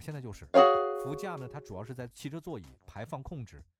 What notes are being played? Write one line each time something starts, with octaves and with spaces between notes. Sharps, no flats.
F#4 G#4 B4 C#5 F5